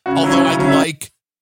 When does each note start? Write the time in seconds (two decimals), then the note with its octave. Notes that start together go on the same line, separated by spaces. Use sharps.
0.06 C#3 F#4
0.23 F#3 E4
0.28 C#4 C#5
0.40 C#3
0.59 F#3 C#4
0.68 E5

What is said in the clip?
Although I'd like